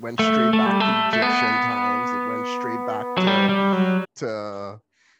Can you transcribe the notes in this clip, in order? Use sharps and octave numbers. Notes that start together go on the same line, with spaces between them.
A3
A3
G3
A3
A3
B3
F#3
G3
G3
F#3